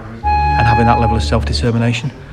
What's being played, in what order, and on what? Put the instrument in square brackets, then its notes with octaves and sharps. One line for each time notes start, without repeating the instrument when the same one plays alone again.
[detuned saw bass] D2 [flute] G#5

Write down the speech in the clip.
and having that level of self determination.